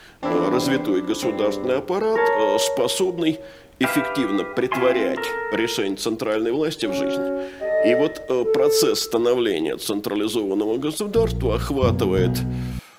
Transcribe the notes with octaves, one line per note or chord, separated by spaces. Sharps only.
E2 C4 D4 E4
G2 C4
A#4 C#5 A5
G4 B4 E5 F5 G5
C4 F4 E5 G#5 C6
A4 A#4
C#4 F#4
G3 A4 D#5
A4
A#1
F#2 B2 A#3
B1 B2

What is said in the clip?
э, развитой государственный аппарат, э, способный эффективно притворять решения центральной власти в жизнь. И вот процесс становления централизованного государства охватывает,